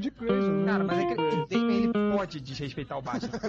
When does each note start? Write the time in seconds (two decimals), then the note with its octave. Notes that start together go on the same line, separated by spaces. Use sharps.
0.29 G3
0.91 F4
1.18 A#4
1.55 A#3
1.95 G#3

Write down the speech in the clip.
Dick Grayson, né? Cara, mas é que o. Damian ele pode desrespeitar o Batman.